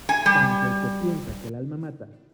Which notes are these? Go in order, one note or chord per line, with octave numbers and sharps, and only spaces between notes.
G#5
G3